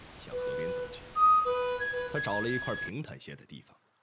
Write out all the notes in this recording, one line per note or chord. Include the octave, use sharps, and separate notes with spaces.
B4
D#6
B4
G#6
B4
G#6